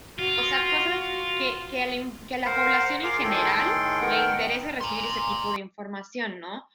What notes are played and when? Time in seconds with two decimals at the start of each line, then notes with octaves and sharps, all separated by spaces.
0.19 F4 F#4
2.45 A#4 C5 F5 F#5
3.04 F4 G#4 A#4 F5 C6 D6
3.24 A2 D#3 G#4 A4 G5 C6
4.01 D#3 B3 A#4 F#5 G5
4.81 A#5 C6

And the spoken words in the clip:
o sea, cosas que, que, a la, que, a la, población en general le interese recibir ese tipo de información, ¿no?